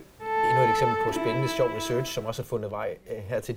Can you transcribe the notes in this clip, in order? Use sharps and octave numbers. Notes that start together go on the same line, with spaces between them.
A4
E4